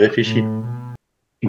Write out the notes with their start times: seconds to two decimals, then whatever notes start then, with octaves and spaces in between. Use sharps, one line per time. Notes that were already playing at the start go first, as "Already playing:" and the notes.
0.19 A2
0.64 B2